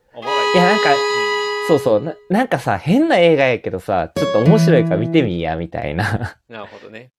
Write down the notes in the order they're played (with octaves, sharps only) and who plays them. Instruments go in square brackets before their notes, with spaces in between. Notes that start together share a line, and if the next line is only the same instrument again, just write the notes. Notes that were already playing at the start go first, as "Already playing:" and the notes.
[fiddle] G#4 B5
[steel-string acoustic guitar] C#5
E3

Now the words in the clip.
おもろい、ね。いやなんかうん、そうそうな。なんかさ、変な映画やけどさ、ちょっと面白いから見てみや、みたいななるほどね。